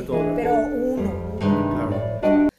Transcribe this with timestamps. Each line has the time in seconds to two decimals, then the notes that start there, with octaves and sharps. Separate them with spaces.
0.12 E3 D4 G#4 D#5
0.43 D4 A4
0.97 F2 G3 F4
1.40 G2 C3 D#3 G#3
1.89 A2 D5
2.22 G3 D4 F#4 D#5 E5 G5